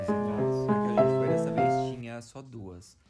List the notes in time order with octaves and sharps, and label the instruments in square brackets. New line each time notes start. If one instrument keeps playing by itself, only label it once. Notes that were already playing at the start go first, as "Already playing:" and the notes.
Already playing: [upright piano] D5
G#3
C3
G#3
C3 E5
E3 A3
C3 F5